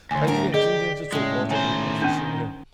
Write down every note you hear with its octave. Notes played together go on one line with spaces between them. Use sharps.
D2 D3 G#5
A2 D4 A#4
G4 G#4 D5 D#5
A2 C#3 G#3
D#3 C5 C#5 G#5
C#4 D4